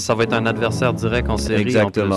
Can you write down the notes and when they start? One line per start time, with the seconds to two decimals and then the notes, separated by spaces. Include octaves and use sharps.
0.23 B2 G#3 A3 B3 C#4
0.60 A#1 F#2 E3
1.11 C#2 G#3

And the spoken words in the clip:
que ça va être un adversaire direct en série Exactement.